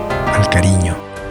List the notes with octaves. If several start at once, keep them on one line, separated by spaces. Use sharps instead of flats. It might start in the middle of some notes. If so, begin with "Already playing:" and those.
Already playing: F3 G#3
C3 F4 G#4
D#4 G4
G#3